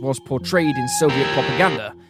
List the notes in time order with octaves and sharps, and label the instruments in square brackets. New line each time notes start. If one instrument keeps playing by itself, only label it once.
[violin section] G#5
[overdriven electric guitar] G4 A#4 [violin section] E6 G#6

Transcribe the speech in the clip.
was portrayed in Soviet propaganda